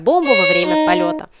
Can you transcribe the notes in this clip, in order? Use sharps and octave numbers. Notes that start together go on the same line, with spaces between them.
C#5
D#4